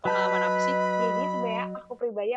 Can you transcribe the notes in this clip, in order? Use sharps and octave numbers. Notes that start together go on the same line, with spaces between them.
F#3 B4 D#5 A5 B5 G6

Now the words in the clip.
pengalaman apa sih? Jadi sebenarnya aku pribadi